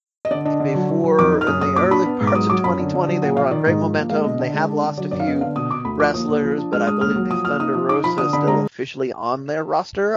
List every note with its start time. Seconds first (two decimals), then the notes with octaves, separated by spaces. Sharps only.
0.25 D#5
0.31 D3 D5
0.45 D4 D#5
0.60 D3
0.74 F#3
0.89 F#3
1.04 F#3
1.18 F2 D6
1.32 D#4
1.41 F6
1.47 F#2 D#6
1.61 F#2 D#6
1.76 A#2 D6
1.91 D4 B5
2.06 B3
2.21 G#2
2.27 D6
2.34 F#3 D#6
2.49 F#3 D6
2.64 F#2 B5
2.79 D3
2.93 D3
3.07 F#3
3.22 A#2 F#5
3.37 F3 F5
3.51 D#3 D5
3.66 G#2 D#5
3.80 F3
3.96 A#3
4.10 G#3 F5
4.24 B2 D#5
4.39 D3
4.54 G#3
4.68 D4
4.83 D3
4.97 F#3 D5
5.11 F#2 D5
5.20 F5
5.27 B3 D#5
5.41 D3 F5
5.56 B2 D#6
5.71 B2 D6
5.85 D2 B5
6.00 F3 D6
6.14 D#2 D#6
6.28 D#2
6.43 F3
6.58 D4
6.72 G#3 F6
6.87 G#3 D#6
7.01 D#2 F6
7.16 F#3
7.30 F3 D#6
7.45 A#3 F6
7.60 D#4 D#6
7.74 F3
7.89 D#4 D6
8.04 F3 B5
8.18 D3 D#6
8.33 D3 B5
8.47 G#3 A#5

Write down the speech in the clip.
before in the early parts of 2020. They were on great momentum. They have lost a few wrestlers, but I believe Thunder Rosa is still officially on their roster.